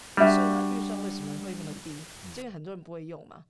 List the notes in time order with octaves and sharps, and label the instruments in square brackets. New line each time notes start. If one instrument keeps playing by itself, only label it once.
[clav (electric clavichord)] G3 [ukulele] D4 F#4 E5